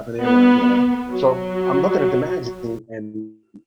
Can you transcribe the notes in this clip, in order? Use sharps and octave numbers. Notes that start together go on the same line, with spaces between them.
B3
F#3